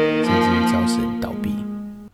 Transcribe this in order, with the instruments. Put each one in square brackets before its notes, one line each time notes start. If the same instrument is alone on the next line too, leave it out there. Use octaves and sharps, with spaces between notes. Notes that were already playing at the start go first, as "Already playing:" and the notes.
Already playing: [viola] D#3 [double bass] A#3
[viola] F3
[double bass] G#3